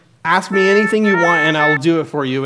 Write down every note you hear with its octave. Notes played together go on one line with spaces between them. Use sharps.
A4
A4
A#4
A4
A4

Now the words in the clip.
Ask me anything you want, and I'll do it for you.